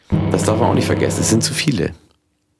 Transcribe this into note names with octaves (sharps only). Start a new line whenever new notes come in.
G2 D#3 E3